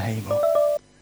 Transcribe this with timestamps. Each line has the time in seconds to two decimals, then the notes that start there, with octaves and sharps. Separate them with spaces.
0.31 D5
0.43 E5
0.55 D5